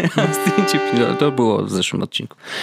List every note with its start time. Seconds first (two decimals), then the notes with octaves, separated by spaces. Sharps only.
0.19 D4 G4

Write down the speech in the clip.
zdjęcie Pindola, to było w zeszłym odcinku.